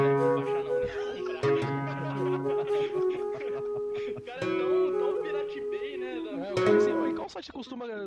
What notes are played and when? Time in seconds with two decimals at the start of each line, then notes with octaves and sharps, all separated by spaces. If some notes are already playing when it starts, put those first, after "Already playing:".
Already playing: C#3
0.18 B4
0.44 G#4
0.68 B4
0.93 G#4
1.18 F#4
1.43 C#3 E4
1.62 C#3
1.67 C#4
2.18 F#4
2.43 G#4
2.68 G#4
2.92 F#4
3.17 G#4
3.42 G#4
4.42 F#3 E4
4.67 F#4
4.92 G#4
5.11 F#4
5.16 B4
5.21 G#4
5.55 G#4
5.91 F#4
6.11 E4
6.30 C#4
6.48 F#4
6.57 F#3
6.66 G#3 E4
6.80 F#4
6.91 E4